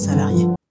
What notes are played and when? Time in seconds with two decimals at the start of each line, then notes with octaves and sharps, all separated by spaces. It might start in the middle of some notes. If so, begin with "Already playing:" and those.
Already playing: G2
0.12 D3
0.30 F3